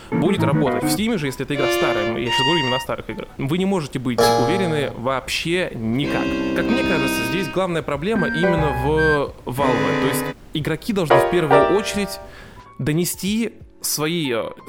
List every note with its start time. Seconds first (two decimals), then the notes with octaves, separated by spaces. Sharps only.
0.12 D3 E3 A#3 C#4 A4
0.25 G#3 G4 A4
0.37 A2 E3 D#4 E4 A#5
0.52 D#3 F#3 A3 D#4 B4 C#5
0.66 B3 F#4 A#4 B4 D#5 F5
0.82 D3 B3 D#4 C5 F#5
1.56 F4 D5
2.27 A#5
4.19 A#2 E4 G#4
6.03 C2 C#4 C5
6.67 D#4
8.15 A#3 B3 G6
8.43 G3 B4 G5
8.57 C2 G#5
8.97 G6
9.58 D3 D#3 C4 G#4 A4 B4
11.10 F4 G4 A#4 C#5 D#5 B5
11.51 G4 A#4 D5 E5